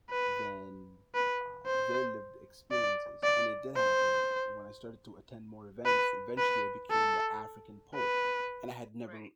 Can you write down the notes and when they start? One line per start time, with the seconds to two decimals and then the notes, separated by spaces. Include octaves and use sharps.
0.10 B4
1.15 B4
1.66 C5
2.71 D5
3.24 D5
3.76 C5
5.86 B4
6.38 B4
6.90 A4
7.95 B4